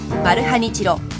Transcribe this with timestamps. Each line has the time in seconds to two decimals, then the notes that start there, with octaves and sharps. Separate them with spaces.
0.11 A#2 D#3 G3 A#3